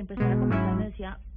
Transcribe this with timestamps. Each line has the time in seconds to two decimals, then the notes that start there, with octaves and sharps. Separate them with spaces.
0.17 B2 G#3 B3
0.50 G#2 F#3 C#4 E4